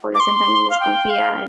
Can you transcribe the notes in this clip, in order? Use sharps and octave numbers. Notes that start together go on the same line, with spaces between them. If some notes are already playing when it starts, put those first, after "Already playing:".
D6
C6
F5
G5
F5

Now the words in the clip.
población también desconfía de